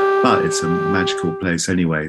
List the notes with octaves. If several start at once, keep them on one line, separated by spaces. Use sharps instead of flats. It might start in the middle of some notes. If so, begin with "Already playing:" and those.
Already playing: G4
G4